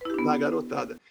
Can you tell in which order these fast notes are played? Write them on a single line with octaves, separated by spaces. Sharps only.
B4 E4 G4 D4 B3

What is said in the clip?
na garotada.